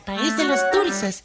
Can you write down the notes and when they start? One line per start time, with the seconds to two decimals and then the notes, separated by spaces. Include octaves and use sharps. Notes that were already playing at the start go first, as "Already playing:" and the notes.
0.16 A3
0.39 F#4
0.51 C#5 F#5
0.71 D#4 G4 A4 E5 G5 A#5
0.87 G3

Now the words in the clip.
país de los dulces